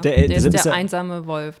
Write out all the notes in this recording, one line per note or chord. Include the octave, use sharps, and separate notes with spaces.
E2
F2
E2
F2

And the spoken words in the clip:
der, der deshalb ist der er- einsame Wolf.